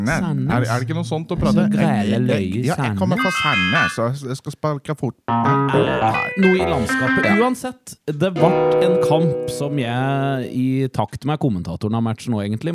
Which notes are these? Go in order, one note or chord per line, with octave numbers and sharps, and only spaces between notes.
G3
A#2
B2 G#3
C#6 D#6 G6 C7
E6 C7 E7 G7
G#6 C7 D#7 G7
D6 F#6 A6 E7
A#2
C#3
A#1
C2
A2
B4
C5
E2
C4
C4
E4
B2 D#3 B3 F4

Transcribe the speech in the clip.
Sandnes? Er, er det ikke noe sånt å prate om? Jeg, jeg, jeg, Ja, jeg kommer fra Sandnes, og jeg skal sparke fot... Nei? Nei. Noe i landskapet. Ja. Uansett, det ble en kamp som jeg, i takt med kommentatoren av matchen nå, egentlig,